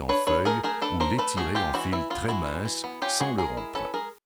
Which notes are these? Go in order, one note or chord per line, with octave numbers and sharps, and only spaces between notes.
D4 B4 C#5
D4 B4 C#5
A3 G#4 A#4
A3 G#4 A#4
D4 A4 B4
D4 A#4 C5
A3 A4 B4
A3 F#4 G#4
G#3 F4 G4
E3 E4 F#4
E3 E4
B3 F4
G#3 E4 F#4
E3
E3
B3
C#4 F4 G4
G#3 F#4 G#4
G#3 G#4 A#4
E4
C#4 A4 B4
G#3 G#4 A#4